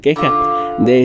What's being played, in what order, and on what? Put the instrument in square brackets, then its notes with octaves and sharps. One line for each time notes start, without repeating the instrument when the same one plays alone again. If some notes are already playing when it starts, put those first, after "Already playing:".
[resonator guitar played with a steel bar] D3 F4